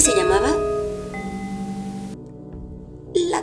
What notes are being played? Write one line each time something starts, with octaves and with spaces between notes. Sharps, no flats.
G#4 D#5 E5 D#6
G3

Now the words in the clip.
se llamaba? La